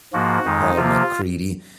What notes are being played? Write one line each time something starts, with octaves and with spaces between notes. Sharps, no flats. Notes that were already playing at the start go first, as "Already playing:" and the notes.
G#2 F3 A#3 F#4
F2 D#3 G#3 D#4
C3 F3 A#3 F4